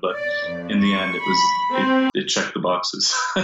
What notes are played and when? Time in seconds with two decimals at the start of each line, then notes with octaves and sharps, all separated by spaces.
0.13 D5
0.45 F2
0.83 C#6
1.22 B5
1.73 C4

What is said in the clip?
But in the end, it was it, it checked the boxes,